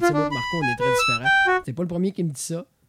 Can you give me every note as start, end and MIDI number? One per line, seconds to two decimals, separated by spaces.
0.01 0.09 65
0.14 0.27 62
0.31 0.59 83
0.62 0.73 80
0.80 0.98 71
0.99 1.16 88
1.25 1.46 79
1.47 1.57 66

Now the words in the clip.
tu sais, moi Marco, on est très différents. T'es pas le premier qui me dit ça.